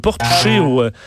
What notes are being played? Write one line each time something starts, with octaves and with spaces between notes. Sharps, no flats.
A#2
F3
B2